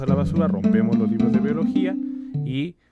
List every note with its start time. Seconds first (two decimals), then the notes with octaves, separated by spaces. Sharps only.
0.08 F#2 D3 E3 F#3
0.36 F#3 G#3
0.64 G3 A3
0.92 G#3 A#3
1.19 E2 C3 A3 B3
1.34 G#3 A#3
1.48 G#3 A#3
1.62 A#3 C4
1.75 C4 D4
2.34 D3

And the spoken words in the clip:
a la basura, rompemos los libros de biología y